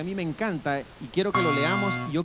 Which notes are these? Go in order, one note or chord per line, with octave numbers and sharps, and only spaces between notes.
B2 F5 C#6